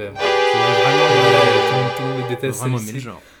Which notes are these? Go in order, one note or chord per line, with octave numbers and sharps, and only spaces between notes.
G4 G#4 B4 D5 G5